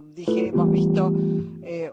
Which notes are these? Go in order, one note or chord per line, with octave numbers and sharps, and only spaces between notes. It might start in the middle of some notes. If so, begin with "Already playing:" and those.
A3 E4 F4 A4 B4
E3 G3 A3 B3 F4 G4